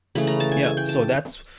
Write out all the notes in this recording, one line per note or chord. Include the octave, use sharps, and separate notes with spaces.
C#3 E3 A3 B5
A#5
A5
G#5
G#5
G5
A5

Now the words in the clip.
Yeah, so that's